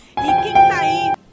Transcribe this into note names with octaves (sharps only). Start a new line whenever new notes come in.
G#5
G5
G#5
G5